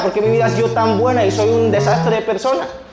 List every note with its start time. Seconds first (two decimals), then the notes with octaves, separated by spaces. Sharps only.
0.25 B2
0.34 C#3
0.42 B2
0.63 B2
0.75 G#2
1.76 C#3
1.93 E3